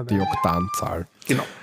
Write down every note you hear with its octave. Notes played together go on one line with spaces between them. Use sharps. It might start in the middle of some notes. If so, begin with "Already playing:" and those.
A5
G5
G#5
C6
D6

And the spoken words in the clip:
die. Oktanzahl. Genau.